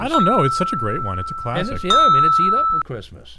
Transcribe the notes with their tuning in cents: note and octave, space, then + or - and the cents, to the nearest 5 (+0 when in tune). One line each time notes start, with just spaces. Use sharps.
E6 +15
E6 -5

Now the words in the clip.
I don't know. It's such a great one. It's a And classic. it's, yeah, I mean, it's eat up with Christmas.